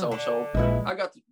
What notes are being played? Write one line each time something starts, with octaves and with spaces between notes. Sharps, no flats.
D3
A#1 G#3 E4 B4 D#5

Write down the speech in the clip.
so so I got